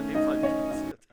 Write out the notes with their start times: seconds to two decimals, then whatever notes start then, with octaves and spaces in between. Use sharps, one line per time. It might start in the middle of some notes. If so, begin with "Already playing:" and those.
Already playing: D#3 A3 C#4
0.15 D#4 D#5
0.43 C#4 C#5
0.71 D#4 D#5